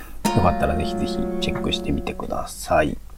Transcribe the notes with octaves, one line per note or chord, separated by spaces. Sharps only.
F#3 G#3 A3 F4 A#5